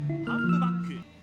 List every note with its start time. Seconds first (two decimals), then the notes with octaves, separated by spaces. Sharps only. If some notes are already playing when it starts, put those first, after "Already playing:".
Already playing: D3
0.10 E4
0.27 A#3 F6
0.39 F6
0.44 F3
0.49 E6